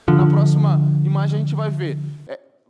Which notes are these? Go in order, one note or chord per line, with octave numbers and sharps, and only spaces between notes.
D3 F3